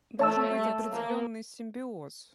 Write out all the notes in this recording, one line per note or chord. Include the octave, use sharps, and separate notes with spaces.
A3 C#5 A5 E6
A#3